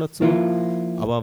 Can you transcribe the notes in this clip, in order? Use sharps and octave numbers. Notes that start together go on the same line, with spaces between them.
F3 A#3 E4 F4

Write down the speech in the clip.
dazu, aber